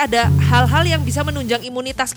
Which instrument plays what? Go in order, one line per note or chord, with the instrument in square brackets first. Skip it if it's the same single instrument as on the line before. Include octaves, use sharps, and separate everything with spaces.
[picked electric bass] F2 C#3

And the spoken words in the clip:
ada hal-hal yang bisa menunjang imunitas